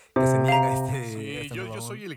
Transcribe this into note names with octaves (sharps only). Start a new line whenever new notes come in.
C3 C5
F5 A#5